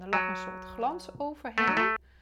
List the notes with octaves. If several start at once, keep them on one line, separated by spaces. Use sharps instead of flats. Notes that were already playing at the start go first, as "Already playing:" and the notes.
F#3
A3
F#3
A3